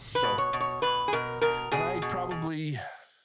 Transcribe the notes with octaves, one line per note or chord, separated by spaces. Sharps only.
B4
B2
C#5
B2
C#5
B2 B4
G#4
B2 A#4
B2 A#4
B2 G#4
B2
B2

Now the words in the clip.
So, and I probably,